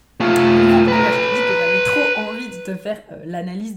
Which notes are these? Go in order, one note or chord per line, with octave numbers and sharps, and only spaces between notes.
A3 F4
B4 A#5